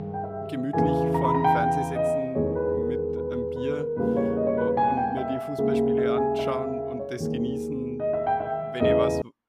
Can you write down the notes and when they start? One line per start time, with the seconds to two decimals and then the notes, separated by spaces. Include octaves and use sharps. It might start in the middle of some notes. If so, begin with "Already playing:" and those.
Already playing: G2 D#3 G#3
0.14 G5
0.24 E5
0.73 E2 C#3 E3 G#5
1.14 A#5
1.24 B5
1.34 A#5
1.44 G5
1.95 D#5
2.35 E2 D#3 G#3 C#5
2.55 B4
2.76 A#4
3.16 B4
3.56 B4
3.77 A#4
3.96 E2 C#3 G3 A#3 B4
4.16 C#5
4.37 D#5
4.47 C#5
4.57 B4
4.77 G#5
4.97 G5
5.17 E5
5.58 D#2 C#3 G#3
5.98 E5
6.18 G#5
6.39 E5
6.99 C#5
7.19 D#2 D#3 G#3
8.00 D#5
8.13 E5
8.27 G5
8.40 E5
8.80 E2 C#3 G#3 D#5